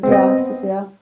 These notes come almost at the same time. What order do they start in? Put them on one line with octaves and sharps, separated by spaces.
C4 B3 D#5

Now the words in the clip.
Ja, ja es ist sehr,